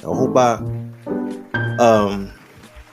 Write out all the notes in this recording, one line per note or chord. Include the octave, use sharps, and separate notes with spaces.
G#2 E3 A3 C4
A#2
G3 B3 D4
A#2 G6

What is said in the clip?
I hope I um,